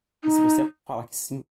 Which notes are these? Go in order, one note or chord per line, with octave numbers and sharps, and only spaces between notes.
D#4